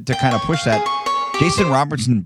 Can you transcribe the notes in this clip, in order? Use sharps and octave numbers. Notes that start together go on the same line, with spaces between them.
G5
C#5
F5
G#4
C#6
C#5
G4
C5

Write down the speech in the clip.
to kind of push that. Jason Robertson